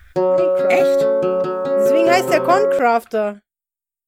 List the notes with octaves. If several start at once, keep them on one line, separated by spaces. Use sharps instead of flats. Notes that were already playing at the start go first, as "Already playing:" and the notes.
F#3
F#3
C#4
C#4
A3
F#3
F#3
C#4
A3
C3
F#3
C#4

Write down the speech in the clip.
Minecraft. Macht. Echt? Deswegen heißt der Concrafter.